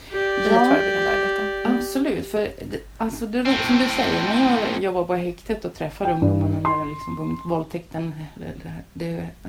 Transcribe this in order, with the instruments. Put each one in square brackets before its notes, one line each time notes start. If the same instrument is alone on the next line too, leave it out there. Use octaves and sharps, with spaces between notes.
[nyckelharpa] G4 D5
[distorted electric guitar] A2 C4
[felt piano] G5
G2
C6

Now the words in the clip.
I ja, ett förebyggande arbete? Mm. Absolut. För alltså det, som du säger, när jag jobbar på häktet och träffar ungdomarna när liksom våldtäkten, det, det